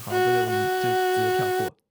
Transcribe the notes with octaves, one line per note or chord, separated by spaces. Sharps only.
F#4
F#4